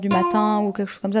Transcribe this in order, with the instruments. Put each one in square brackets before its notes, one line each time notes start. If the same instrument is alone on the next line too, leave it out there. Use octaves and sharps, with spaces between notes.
[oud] F4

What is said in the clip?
du matin ou quelque chose comme ça.